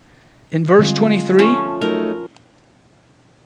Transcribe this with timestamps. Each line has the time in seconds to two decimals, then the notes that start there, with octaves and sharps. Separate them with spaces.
0.79 D3 G3 G#3 C4 F4
1.39 F3 A3 C#4
1.81 F#3 A3 D#4 A#4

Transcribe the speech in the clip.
in verse 23?